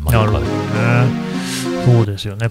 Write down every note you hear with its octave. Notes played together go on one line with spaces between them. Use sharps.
F#3 A#3 F4
C#3 F#3 C4 D#4 G#4
D#3 F#3 C#4 G#4 C5
D#3 F#3 A#3
C3 F#3 C4
F#3 C4 F4 C5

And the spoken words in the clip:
なるほどね。そうですよね。